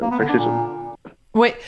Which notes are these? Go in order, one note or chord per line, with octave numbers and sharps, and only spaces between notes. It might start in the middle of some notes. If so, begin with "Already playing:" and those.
A#3
B3
D3
D4
A#2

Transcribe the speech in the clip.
c'est ça. Oui.